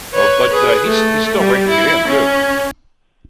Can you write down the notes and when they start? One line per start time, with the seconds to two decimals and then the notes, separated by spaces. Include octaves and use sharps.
0.13 B4 C#5
0.51 G#4 B4
0.86 A3
1.38 G3
1.69 E4
2.08 C#4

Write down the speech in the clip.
Uh, but uh, he's he's still raking it in too.